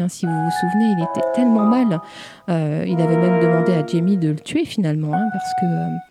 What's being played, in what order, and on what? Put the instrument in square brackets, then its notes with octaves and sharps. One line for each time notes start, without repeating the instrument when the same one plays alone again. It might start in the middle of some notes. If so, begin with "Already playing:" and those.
[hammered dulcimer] F#5 G#5
[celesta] A6
[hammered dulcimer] E4 [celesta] C#5
[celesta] C5 E5
[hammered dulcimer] G3 [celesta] D#6
[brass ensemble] A#3 E4 F4 A#4
[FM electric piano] F#5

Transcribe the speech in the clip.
Hein, si vous vous souvenez, il était tellement mal. Euh, il avait même demandé à Jamie de le tuer finalement, hein, parce que